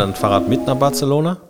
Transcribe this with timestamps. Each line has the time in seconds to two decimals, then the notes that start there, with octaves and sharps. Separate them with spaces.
0.02 F#5
0.19 C4 E4 F4 D5 D#5 F5
0.58 D#5 G#5
0.76 B3 G#4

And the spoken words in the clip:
dann ein Fahrrad mit nach Barcelona?